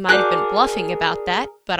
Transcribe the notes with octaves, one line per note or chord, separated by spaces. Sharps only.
F#4 G#4 A#4 D5 D6 F#6 G6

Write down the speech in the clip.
might have been bluffing about that, but